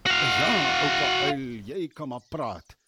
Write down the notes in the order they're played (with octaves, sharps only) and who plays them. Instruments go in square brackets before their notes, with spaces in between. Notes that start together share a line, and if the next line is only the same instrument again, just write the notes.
[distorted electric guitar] F#4 F5